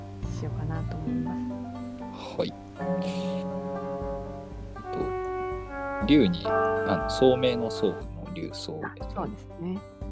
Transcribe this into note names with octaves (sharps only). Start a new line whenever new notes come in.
A#1
B3
C#3 F3 F#3 C#5
F#4
C#4
A3 G4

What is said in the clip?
しようかなと思います。はい。えっと、竜に、あの、聡明の層の竜層です、そうですね。